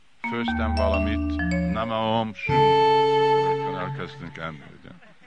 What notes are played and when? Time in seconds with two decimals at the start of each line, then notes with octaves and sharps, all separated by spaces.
0.24 A#3
0.48 D#2
0.77 E5
0.94 D4
1.39 F3
1.51 C#5
2.49 C#3 A4